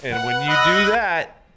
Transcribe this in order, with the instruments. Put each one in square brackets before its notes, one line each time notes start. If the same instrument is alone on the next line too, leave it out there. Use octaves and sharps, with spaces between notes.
[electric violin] B4 [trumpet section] F#5
[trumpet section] D#5 [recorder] B5 [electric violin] E6 F#6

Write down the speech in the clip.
And when you do that,